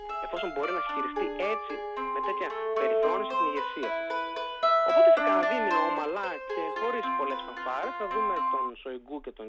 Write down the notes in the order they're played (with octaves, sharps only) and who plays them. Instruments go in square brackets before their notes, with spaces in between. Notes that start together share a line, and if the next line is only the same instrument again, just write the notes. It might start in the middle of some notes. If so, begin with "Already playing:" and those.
Already playing: [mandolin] G#4
E5
F5
D5
D4
G#4
D5
G#4
C4
G#4
A3
A3
C4
C5
B4
E4
B4
B4
E5
E4
D4
D4
C5
C5
C5
G#4
F4
C4
B4
F4
F4
C4
C4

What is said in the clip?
εφόσον μπορεί να χειριστεί έτσι με τέτοια περιφρόνηση την ηγεσία σας. Οπότε σε κανένα δίμηνο ομαλά και χωρίς πολλές φανφάρες θα δούμε τον Σοϊγκού και τον